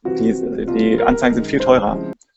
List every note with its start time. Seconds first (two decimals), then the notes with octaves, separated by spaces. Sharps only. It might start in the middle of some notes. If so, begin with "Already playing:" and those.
0.05 C3 E3 G3 C4 F4 F#4
0.68 C2 B2 G3 F4
0.98 A#4
1.29 F#2 D#3 G#3
1.60 C5
1.91 C#3 F3 G#3 C4 E4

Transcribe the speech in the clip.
die, die Anzeigen sind viel teurer.